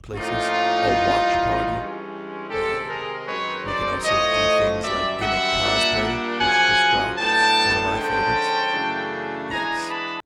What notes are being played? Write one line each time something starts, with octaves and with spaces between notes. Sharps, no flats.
A2 F3 A#3 C#4 D#4 F4
E3 G3 A#3
G2 E3 G#3 C#4
C3 D#3 G#3 C4 G4 A4
G#4 A#4
F#2 D#3 G#3 C4 D#4 B4 C#5
C5 D5
A2 F3 A3 C#5 D#5
F#2 D#3 G3 C4 D5 E5
E5 F#5
A#2 G3 A#3 D4
F#2 C#3 F3 F#5 G#5
A2 F#3 B3 D4 G5 A5
D3 F3 G#3 C#4 G5 A5
F#2 C#3 E3 A3 D4
E3 G#3 B3 D4 G#5 A#5
A5 B5